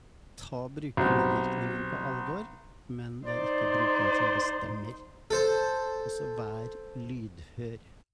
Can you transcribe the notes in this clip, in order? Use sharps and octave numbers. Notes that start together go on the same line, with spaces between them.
B1 C3
D#4 C5 D5
A4 C5